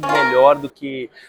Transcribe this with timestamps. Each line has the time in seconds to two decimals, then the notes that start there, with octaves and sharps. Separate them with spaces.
0.03 C#4
0.09 F4
0.15 A#4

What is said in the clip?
melhor do que